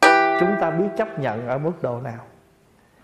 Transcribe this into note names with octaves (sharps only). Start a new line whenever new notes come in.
E3 G4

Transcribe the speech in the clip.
chúng ta biết chấp nhận ở mức độ nào.